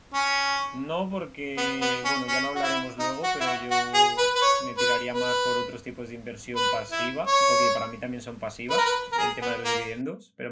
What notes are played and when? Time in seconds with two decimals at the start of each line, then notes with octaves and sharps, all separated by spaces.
0.14 C#4
1.57 B3
1.81 B3
2.05 C#4
2.28 C#4
2.56 F#4
2.63 E4
3.00 D#4
3.23 F#4
3.41 E4
3.47 F#4
3.71 F#4
3.94 G#4
4.18 B4
4.36 B4
4.42 C#5
4.78 B4
5.14 B4
6.56 B4
6.92 E4
7.27 C#5
8.70 B4
8.78 A#4
8.85 B4
9.13 A#4
9.18 G#4
9.42 B3
9.65 A#3